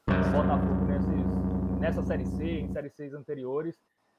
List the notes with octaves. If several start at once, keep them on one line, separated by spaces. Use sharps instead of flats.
C2 F#2